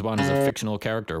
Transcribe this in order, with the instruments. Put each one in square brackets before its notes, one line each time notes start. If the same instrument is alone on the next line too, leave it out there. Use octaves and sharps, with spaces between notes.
[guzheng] C#3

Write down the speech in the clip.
Bond is a fictional character.